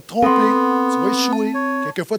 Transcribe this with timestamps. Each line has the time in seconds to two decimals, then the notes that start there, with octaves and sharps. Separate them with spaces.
0.22 B3 C4 A4 F#5 C6
1.33 A5
1.54 C#5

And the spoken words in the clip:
te tromper, tu vas échouer. Quelquefois,